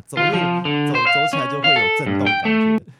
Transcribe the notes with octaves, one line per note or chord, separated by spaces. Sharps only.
F4
F3
D3
C5
F5
C#4
F5
A4
G2
G5
A3